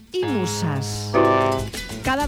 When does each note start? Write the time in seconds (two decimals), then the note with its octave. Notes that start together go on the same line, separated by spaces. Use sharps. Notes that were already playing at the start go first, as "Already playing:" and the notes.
0.23 G#2 G#4
1.14 C3 E4 F#4 B4 D5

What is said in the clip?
y Musas. Cada